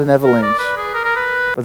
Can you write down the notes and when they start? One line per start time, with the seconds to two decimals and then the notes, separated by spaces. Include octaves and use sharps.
0.25 A#4
0.43 D5
0.59 B4
0.77 G#4
0.94 A#4
1.04 A#4
1.16 B4